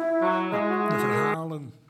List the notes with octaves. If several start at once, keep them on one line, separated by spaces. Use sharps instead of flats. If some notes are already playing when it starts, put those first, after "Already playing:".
Already playing: E4
F#3
G#3 E4
F#4
E4
F#4
A#4